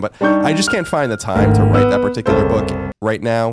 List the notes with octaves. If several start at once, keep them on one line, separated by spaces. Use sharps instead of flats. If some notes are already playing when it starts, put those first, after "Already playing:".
G3 D4 D#4 C#6 G6
F6
G#1 D2 A#4
B3 E6
F#1 C2 C#3 A4 C5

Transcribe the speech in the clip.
But I just can't find the time to write that particular book right now.